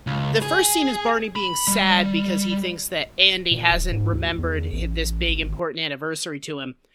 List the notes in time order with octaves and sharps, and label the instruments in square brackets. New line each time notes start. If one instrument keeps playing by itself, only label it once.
[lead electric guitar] C#2
G#4
B5
G3
[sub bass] A#2
D1
G#2
D2
E2
A1
G#1